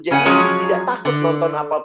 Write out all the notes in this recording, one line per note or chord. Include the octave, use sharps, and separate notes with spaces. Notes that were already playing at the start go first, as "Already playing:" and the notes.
C#3 C#4 F4 F#5 G#5
F3 F#3 G#3 C#4 C#5
D3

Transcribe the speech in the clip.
jadi tidak takut nonton apa